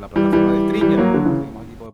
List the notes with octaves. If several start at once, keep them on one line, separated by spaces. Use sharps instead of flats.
E3 G3
E3 G3
E3 G3
F#3 A#3
D3 F#3
C#3 E3